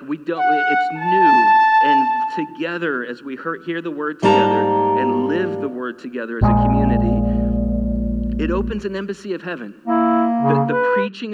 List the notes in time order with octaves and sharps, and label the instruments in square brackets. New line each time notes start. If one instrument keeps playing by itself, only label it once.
[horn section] F#5
A5
[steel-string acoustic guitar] G#2 G3 A#3 D5 A5 A#5
[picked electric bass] A#1 A#2 C#3 G#3
[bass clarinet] A#3 [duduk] E4
[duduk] C#3
B4